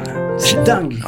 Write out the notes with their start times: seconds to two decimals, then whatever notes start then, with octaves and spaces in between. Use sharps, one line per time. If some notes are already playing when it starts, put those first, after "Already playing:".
Already playing: C3 F3 C5
0.15 F3 C5
0.29 A#4
0.43 C3 C5
0.56 D4 D5